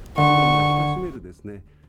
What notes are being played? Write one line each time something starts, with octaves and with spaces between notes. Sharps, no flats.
D3 C#6